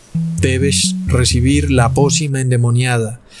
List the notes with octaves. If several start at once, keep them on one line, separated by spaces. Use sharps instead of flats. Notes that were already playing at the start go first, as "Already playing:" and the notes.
E3
F#2
F#3
F#3
E2
E2
E2
C3
E3